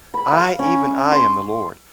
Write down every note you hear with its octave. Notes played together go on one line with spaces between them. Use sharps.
B5
F5
C#4
C6